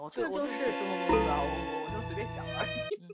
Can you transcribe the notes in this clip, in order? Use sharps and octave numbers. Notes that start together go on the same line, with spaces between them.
C#4 F4 B4 A5
C2 F3 E4 A4
A#1 F2 E3
D#5 G6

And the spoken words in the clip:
我这就是顺丰公司啊，我我我就随便想而已。